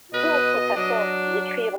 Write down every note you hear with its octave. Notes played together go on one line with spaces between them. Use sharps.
B2 B4 D#5
F#3 D4